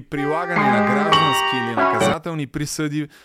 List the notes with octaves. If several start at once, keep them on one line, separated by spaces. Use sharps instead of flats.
G4
G#3 C7
A#5 C#6 F#7
C#4 F#4 E5 B5
A2 F#3 D5 F#5 G5